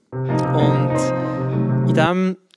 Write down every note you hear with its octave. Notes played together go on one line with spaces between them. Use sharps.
C3
F3 A#3 D#4
C3
F3 A#3 D#4
F3
C4 D#4
F3
C4 D#4
C3
D#3 F#3 A3
C3
D#3 F#3 A3